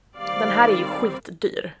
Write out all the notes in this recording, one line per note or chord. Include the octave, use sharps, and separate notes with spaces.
D#3 G3 C4 D5 F5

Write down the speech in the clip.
den här är ju skitdyr.